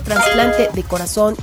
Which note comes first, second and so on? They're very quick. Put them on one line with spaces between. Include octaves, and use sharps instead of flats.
F5 A#4 D#5 G#4